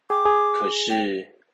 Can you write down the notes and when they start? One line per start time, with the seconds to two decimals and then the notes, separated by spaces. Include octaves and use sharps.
0.10 G#4 G5 D6
0.25 G#4
0.90 G5